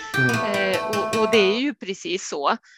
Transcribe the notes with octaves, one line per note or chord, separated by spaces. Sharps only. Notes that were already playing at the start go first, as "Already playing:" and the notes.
Already playing: A4
G4
A3 B3
G3
A3
A3
A3
B3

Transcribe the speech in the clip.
Mm. Eh, och, och, det är ju precis så